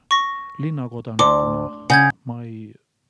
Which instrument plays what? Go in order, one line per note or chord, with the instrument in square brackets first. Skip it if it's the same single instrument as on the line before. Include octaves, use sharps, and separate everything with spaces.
[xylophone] C#6 A#6
[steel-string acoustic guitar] D2 [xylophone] C6 D6
[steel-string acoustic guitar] C#3 [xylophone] F#5 G6 G#6